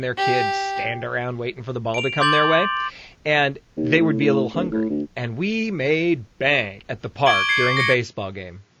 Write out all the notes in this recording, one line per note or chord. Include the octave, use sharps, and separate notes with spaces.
G4
D7 F7
C6 D6 G6 A6 F#7
D#2
A2
A2
D1
A2
D2
C#6 D6 G#6 D7 F#7 G7
G#6 C7 C#7
A#6 C#7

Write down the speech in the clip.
their kids stand around waiting for the ball to come their way. And they would be a little hungry. And we made bang at the park during a baseball game.